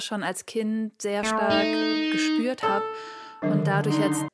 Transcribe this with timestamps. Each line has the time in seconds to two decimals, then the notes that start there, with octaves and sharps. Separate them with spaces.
1.23 A3
1.50 D#4
2.63 A4
3.42 D3 D#3 F#3 A#4
3.88 D#4 C6